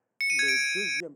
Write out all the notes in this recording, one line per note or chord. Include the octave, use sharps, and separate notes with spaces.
C#7
D#7
G#6
D7